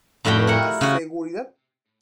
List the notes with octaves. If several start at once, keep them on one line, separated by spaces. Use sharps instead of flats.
F2 A2 G3 F#4 G5
E4 A#4 F#5
C#3 F#4